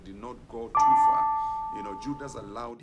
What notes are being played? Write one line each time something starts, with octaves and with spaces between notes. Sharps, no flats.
A5 D6